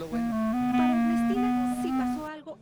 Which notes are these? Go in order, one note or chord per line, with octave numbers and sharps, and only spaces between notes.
A#3
A3
B3
B3
A#3
B3
B3
C4
B3